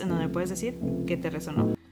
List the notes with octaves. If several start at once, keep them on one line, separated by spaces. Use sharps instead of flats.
C#2 C3 F3 A3
C#2 C3 F3 A3
A2 F#3 B3 D#4